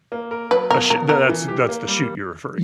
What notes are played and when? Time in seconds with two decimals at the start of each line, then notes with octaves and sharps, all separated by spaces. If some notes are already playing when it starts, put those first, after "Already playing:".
0.12 A#3
0.31 A#4
0.51 F#3 B4
0.71 B2 A#4
0.90 B2 A#4
1.09 B3 A#4
1.29 E3
1.48 G4
1.69 A#3
1.87 G3